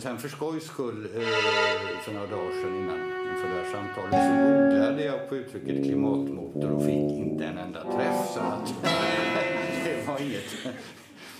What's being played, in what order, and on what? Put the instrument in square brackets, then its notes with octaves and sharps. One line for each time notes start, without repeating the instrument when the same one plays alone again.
[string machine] A4 D#5 A5 B5 F6
[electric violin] F#4
[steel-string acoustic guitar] A#3 C#4 [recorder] C#5 [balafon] F#5 G5
[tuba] C#2
D2
D#2
[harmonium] B2 F3 G3
F3 A3 C4 F#4 A#4 A#5
[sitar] F2 E3 E5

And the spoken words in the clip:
Sen för skojs skull, eh, för några dagar sedan innan, inför det här samtalet, så googlade jag på uttrycket klimatmotor och fick inte en enda träff. Så att det var inget...